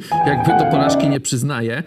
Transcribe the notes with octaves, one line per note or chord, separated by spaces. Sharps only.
E3 G#5
G5
E2 G#5
G5
A3 F#5
F5
C#3
E5
D#4 D5